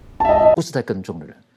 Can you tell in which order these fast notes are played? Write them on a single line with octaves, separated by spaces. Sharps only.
A5 E5 D#5